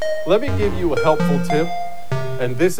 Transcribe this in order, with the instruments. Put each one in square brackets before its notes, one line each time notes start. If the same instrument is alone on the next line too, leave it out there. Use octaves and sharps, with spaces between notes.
[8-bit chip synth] D#5
F#2
B1
A#4
F3
F5
C3